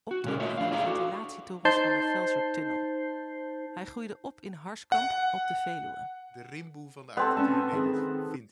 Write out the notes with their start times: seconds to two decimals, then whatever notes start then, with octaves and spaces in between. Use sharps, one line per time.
0.11 F#4
0.24 A#2 C#3 C#4 A#4
0.40 A3 F4 F#4 C#5 D#5 E5
0.58 D4 F5
0.71 E4 F4 G#4 D5 F5 A#5
0.85 F#4 A4
1.65 D#4 C5 A5 G6 C7
4.92 F#5
7.17 B3 C4 A4 D5 D#5 G5
7.37 C4 C#4 A5
7.72 D#3 C4 G#4